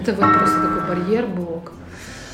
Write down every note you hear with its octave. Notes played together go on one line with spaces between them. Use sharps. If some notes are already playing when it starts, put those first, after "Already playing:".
G#2 C#6 E6 A#6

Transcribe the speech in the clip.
Это вот просто такой барьер, блок.